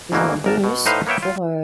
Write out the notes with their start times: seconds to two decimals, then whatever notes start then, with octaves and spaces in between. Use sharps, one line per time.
0.12 D2 G#2 B2 E3 A#3
0.44 G#1 A#4 A5
0.64 B2
0.86 A2 D#4 B4 C5 F5
1.06 A#3 B3 C#5 E5 G5
1.23 F4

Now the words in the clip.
Ils ont un bonus pour